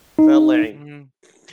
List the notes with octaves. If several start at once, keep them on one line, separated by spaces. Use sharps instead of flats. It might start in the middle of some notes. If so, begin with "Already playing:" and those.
D#4